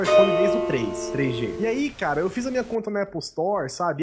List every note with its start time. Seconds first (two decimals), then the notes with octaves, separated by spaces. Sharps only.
0.04 A3 F4 F#4 D#5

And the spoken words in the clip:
iPhone desde o 3, 3G. E aí, cara, eu fiz a minha conta na Apple Store, sabe?